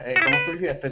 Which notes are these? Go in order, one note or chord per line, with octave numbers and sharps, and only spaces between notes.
F#4
E4
C5
B4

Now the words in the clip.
Eh, ¿Cómo surgió esto?